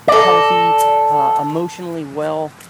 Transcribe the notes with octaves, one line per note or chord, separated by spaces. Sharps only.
A4 D5 A#5